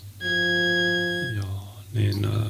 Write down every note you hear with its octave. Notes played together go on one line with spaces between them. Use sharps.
F3 G#6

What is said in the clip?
Joo, niin, äh...